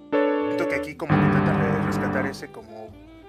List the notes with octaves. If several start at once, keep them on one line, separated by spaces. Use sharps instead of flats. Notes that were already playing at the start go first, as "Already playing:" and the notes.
D4 A4 B4 C#5
G#1 D#2 D3 G3